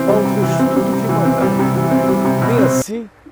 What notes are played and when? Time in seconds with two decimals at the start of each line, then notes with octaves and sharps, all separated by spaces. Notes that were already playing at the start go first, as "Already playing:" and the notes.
Already playing: E3 C4
0.09 G3
0.25 C3
0.42 E3
0.59 C4
0.76 G3
0.93 C3
1.09 E3
1.25 C4
1.42 G3
1.59 C3
1.76 E3
1.91 C4
2.08 G3
2.25 C3
2.41 B2
2.58 C4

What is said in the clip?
Paulo fez tudo o que mandaram. Nem assim